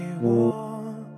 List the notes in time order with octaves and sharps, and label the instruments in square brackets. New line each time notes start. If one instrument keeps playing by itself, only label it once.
[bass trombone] A#2